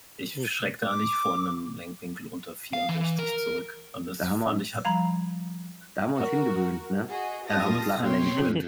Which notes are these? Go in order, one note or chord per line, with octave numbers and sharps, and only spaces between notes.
D6
F5
E3
A#4
F3 G3 F5 A#5 B5 G#6
F#4 A#4
F#4 G#4 D#5
F4 G4 A4 A5 D#6 A#6
C#5 G5 C6